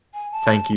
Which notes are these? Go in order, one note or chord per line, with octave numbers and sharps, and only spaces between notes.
G#5
A5